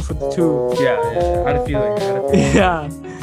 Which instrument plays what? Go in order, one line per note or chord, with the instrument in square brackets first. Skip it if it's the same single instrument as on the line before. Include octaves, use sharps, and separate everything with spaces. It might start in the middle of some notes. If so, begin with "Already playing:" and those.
[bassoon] C#3
B2
B4
A#4
F3
B3
G#3
G3
C#3